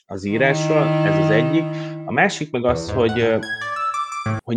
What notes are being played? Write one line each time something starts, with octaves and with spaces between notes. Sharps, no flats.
D#3 E4
E2
G#2
F#5
A2
G#6
D5
E6
D6
D6
A2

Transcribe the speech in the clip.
az írásról, ez az egyik. A másik meg az, hogy, hogy